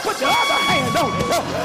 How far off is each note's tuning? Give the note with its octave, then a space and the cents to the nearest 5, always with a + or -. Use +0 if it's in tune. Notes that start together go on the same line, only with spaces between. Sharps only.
C#6 +20
C#6 +30